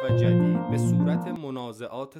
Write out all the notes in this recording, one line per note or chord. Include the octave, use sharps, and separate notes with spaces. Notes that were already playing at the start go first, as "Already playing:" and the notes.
Already playing: C5
A#2
F3
D4
A#3
A#2
F3
D4
A#3